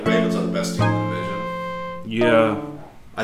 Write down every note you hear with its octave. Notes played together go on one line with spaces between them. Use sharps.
F3 A3 C#4 E5 C#6
A2 D#4 C5 G#5
D3 D#4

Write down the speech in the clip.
Ravens are the best team in the division. yeah. I